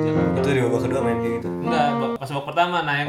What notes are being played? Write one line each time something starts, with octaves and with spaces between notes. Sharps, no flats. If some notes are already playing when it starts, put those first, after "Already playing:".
Already playing: D#3
F2
C3
C3
F2
A#3
F2
F2
A#3
A#3